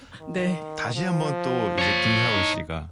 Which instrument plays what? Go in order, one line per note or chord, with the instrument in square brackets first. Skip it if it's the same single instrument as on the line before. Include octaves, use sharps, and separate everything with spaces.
[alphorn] D#3
F3
[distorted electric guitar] C#5 A5
[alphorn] D#4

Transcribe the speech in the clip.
네. 다시 한번 또 이제 김사월 씨가